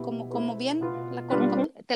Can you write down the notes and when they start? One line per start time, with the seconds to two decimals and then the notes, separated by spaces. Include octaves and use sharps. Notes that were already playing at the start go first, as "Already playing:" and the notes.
Already playing: B2 B3 E4 G4
0.30 A3 E4 A4 C5
0.80 B2 B3 F4
1.30 G3 D4 F4 B4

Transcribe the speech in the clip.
como, como bien la, te